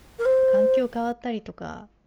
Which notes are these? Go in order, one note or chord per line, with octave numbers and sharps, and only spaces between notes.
A#4
C5